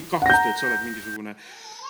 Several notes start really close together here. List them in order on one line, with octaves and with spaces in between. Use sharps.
F#5 A#6 G6 A#5